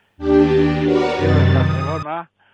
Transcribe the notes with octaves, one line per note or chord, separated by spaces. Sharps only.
D#2 D4 G4
F#4 A#4 B4 C#5 D5 F#5
F#2 C3 D#3 A6
D#6